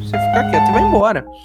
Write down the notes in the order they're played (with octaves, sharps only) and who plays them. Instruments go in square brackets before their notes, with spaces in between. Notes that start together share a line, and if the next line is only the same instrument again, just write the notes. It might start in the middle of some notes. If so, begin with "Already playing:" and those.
Already playing: [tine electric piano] G#2 G#3
[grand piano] F5
[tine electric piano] G#3 [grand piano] F#5
[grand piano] A5
[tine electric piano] B1 [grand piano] A5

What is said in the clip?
Você fica quieto e vai embora.